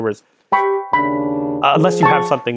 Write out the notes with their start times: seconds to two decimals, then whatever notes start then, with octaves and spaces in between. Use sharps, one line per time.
0.52 G4 G5 B5 C#6
0.93 D#2 C#3 D4 B5
1.74 F3 G#4
2.03 A5 C#6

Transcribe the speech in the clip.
was, uh, unless you have something